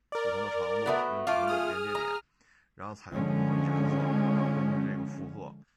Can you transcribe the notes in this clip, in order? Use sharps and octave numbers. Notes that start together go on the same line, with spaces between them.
A#4 D5
A3 B3 F#4
A3 F4 D6
G#4 D#6 F6
A#5
D3 F3 G#3 C#4